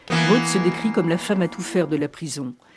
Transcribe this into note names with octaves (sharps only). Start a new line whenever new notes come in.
E3 A#3 B3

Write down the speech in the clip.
Maude se décrit comme la femme à tout faire de la prison.